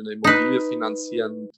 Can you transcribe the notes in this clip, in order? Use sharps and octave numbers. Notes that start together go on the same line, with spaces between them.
D#4 B4